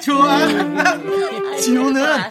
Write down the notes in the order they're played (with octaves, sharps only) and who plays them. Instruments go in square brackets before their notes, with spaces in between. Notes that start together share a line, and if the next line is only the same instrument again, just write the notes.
[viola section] F3 D4
G4
A4